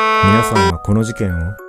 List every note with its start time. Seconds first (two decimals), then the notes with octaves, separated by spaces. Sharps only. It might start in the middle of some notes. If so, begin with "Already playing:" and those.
Already playing: A3
0.54 G3